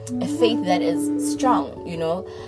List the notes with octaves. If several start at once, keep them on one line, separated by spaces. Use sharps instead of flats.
B3
D4
E4
D4
D4
D4